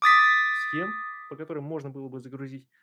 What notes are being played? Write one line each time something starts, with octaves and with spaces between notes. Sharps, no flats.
D6 D#6 A6 B6